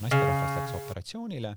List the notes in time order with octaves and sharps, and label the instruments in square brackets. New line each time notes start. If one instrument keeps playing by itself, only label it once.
[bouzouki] C#3